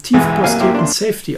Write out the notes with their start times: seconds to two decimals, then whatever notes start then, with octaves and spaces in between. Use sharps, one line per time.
0.14 B1 E2 G#2 E3 G#3
0.44 C3 F#3 A#3 F5 G#5
0.60 A#3 C4 E4 G4
0.75 D4 C6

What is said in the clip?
tief postierten Safety